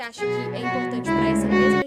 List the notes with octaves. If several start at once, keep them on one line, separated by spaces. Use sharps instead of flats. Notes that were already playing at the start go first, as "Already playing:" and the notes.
B2 F#3 B3 G#4
F#4
D2 C#3 G#3 E4
F#4